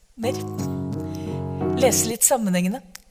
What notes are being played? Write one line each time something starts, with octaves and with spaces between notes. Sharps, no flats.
G#2 D#3 F#4
F#2 C#3
F#2 D#3
F#2 C#3
F#2 D#3 F#4
D#3